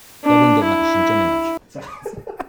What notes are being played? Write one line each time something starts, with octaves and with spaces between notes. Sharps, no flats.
D4
E4